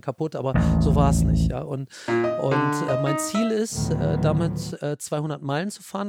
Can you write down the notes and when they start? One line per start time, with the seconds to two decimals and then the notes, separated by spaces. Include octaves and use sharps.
0.54 A1 D#2
2.08 A#2
2.24 D#5
2.51 D3
2.88 D#5
3.06 D#4
3.35 E5
3.73 D2 A2 D#3 F3 F#3 B3